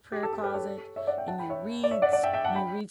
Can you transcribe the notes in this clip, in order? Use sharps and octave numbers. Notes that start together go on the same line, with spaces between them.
G4
A4
A4
G4 B4
A4 C#5
C#5 E5
D5 F#5
E5 G5
F#5 A5
G5 B5
C#5 E5
D5
C#5 E5
D5 F#5
D5 F#5
E5 G5
E5 G5
F#5 A5
G5 B5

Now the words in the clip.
prayer closet and you read you read